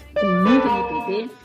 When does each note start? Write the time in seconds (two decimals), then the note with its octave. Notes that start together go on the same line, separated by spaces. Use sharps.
0.16 D5
0.45 C4 A4 B4
0.66 A#3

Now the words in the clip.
com muito MPB